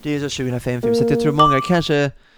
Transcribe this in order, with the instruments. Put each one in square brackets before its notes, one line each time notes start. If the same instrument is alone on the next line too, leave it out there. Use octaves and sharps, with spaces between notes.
[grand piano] A#3
[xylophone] D6 [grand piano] F#7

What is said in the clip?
Det är ju så 2005-film, så att jag tror många kanske